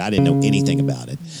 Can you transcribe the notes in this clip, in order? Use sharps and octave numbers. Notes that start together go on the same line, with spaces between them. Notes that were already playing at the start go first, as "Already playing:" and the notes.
C#3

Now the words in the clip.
I didn't know anything about it.